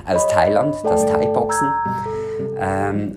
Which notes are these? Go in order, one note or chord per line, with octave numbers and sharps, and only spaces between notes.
C#5 D#5 B5
A3 A4 D5 G5 A5
A#5 E6 G6 G#6
A4